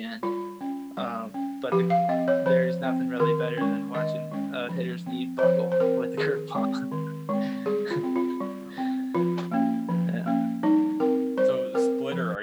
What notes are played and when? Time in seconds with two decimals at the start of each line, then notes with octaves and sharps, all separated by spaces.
0.23 G3 F4
0.61 C#4
0.97 G3
1.34 C#4
1.72 F3 G4
1.90 F5
2.09 C4 D#5
2.28 C#5
2.46 F3 C5
2.83 C4
3.20 D#3 A#4
3.57 G#3 C#4
3.95 D#3 D#5
4.32 G#3 C#4
4.69 F3
5.06 C4
5.39 C5
5.43 F3 C#5
5.72 C5
5.80 C4 A#4
6.17 D#3 G#4
6.55 G#3 C4
6.92 D#3
7.29 G#3 C4
7.66 G3 G#4
7.91 F4
8.03 C4
8.16 F4
8.41 G3
8.78 C4
9.15 F3 F4
9.51 A#3 C#4
9.89 F3
10.26 A#3 C#4
10.63 G3 D#4
11.00 C4 A#4
11.37 G3 C5
11.74 C4 A#4
12.12 F3